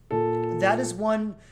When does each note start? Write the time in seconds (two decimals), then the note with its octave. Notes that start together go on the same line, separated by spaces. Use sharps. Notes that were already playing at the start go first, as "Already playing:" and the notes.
0.11 A#2 A4